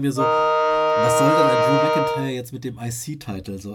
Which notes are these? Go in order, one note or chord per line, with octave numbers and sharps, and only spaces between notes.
A#4 D#5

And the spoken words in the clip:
mir so, was soll denn ein Drew McIntyre jetzt mit dem IC-Titel so?